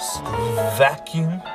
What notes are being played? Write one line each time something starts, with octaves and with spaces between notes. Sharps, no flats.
D2
A3 A#4